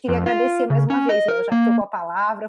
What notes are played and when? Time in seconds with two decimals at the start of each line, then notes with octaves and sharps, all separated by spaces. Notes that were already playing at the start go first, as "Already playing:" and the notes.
0.08 F2
0.26 F4
0.70 C#3
0.90 C#4
1.09 D#5
1.28 A#4
1.52 A#3